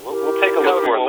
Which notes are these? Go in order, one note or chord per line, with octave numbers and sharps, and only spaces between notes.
E4 G4 A#4